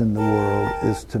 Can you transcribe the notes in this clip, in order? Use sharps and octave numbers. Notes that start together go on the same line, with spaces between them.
A#4 G5 A5